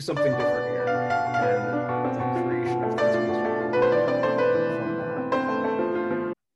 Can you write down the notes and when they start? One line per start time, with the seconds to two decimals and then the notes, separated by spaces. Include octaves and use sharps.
0.17 D4 D5
0.32 B2
0.40 D5
0.47 B3
0.64 B3
0.80 B3
0.87 F5
0.95 B2
1.10 B2 F5
1.26 B2
1.34 F5
1.42 B3
1.57 B3
1.72 D4
1.88 B2
2.04 C4
2.20 B2
2.36 F4
2.51 F4
2.66 B2
2.83 A3
2.98 A3 D5
3.14 F4
3.29 B2
3.45 A3
3.60 F4
3.73 B2 B4
3.82 C5
3.92 E3 D5
4.07 C4 D5
4.23 A3 C5
4.38 A3 B4
4.54 E3
4.69 E3
4.86 E3
5.01 E3
5.16 C4
5.32 C4 C5
5.48 A3
5.64 A3
5.79 F3
5.95 F4
6.10 F3